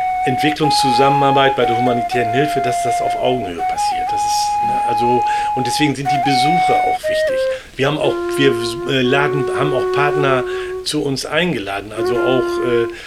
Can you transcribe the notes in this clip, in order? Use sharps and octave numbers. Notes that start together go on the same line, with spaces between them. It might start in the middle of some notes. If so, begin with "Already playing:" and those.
Already playing: F#5
G#5
F#5
F5
F#5
F5
F#5
G#5
F#5
G#5
F#5
F5
G#5
F#5
D#5
C5
F4
F#4
F4
F#4
F4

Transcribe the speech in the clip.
Entwicklungszusammenarbeit, bei der humanitären Hilfe, dass das auf Augenhöhe passiert. Das ist ne, also und deswegen sind die Besuche auch wichtig. Wir haben auch, wir äh, laden, haben auch Partner zu uns eingeladen, also auch äh,